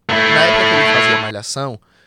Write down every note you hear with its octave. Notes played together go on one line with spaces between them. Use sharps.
A3 E4